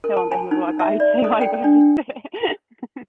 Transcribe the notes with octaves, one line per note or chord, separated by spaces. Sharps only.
A#4
A5
G#5
D#4
E5
D5
A4
G5
D4